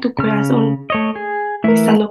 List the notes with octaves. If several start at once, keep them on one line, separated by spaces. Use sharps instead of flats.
C#3 F6
A3 C#5 D#5
G#4
E3 A3 A#4 E5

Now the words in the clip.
tu corazón, estando